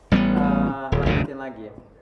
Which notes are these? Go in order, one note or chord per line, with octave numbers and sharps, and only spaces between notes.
A1 G3 A#3 B3
D#1
F1 D2 G2 C#3